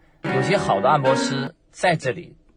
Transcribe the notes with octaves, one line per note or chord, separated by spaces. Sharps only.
E3 G3 C#4 F#4
A#3 B3 C#4 A#4 C5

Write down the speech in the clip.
有些好的按摩师在这里